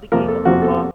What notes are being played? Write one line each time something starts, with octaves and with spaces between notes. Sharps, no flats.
F2 C3 F3 A#3 A#4
A4
F2 C3 F3 A#3 F#4
A4